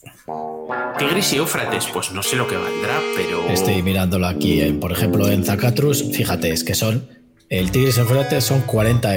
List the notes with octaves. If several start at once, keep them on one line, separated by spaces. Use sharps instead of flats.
D#2
B2 C#4 A5
D2 D3 C5 F5 A5
A1 A#2 D4
A#3 G#4
D2
F2
G#3
G1
E2
A#1 G2
D#6 B6 C#7
B5
B4 F#5 G#6
A2
A1 F#2 D6